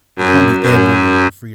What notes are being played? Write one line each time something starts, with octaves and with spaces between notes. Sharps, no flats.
F#2
F#2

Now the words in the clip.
You can't be airballing a free.